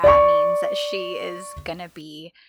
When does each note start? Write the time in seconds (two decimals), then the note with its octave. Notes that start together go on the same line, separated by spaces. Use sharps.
0.04 D5 C#6